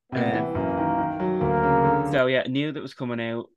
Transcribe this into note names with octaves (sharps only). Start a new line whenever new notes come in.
C3 B3
E3
F#2 A#3
D#3
D#3
F#3
D2 A#3
C#3
D3